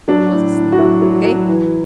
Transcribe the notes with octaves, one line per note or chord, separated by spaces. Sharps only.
F#3 D4
A2
A2
F#4
F#3 E4
F#3
F#3
E3